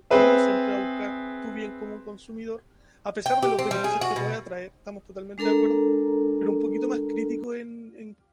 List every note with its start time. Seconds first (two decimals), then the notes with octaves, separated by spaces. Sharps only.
0.10 C4 G#4 B4 E5
3.26 G5
3.42 G4
3.59 C4
3.71 G3
3.84 G#4
4.01 F#4
4.16 B2
5.38 G#3 D4 A4 A#4 A#5